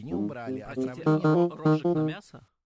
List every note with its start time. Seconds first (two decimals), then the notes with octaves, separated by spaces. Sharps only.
0.11 F2
0.17 G#2
0.47 C3
0.76 C3
1.06 D#3
1.24 D#3
1.35 F3
1.65 D#3
1.84 F3
1.95 D#3